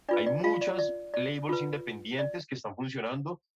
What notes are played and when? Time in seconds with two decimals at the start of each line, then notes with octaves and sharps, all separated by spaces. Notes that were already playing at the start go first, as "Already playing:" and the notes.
0.08 D4 F4 B4 D5
0.27 D5
0.44 F4 F5
0.61 D5
0.79 D5
1.14 D5
1.49 F4 B4
2.19 D5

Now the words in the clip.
Hay muchas labels independientes que están funcionando,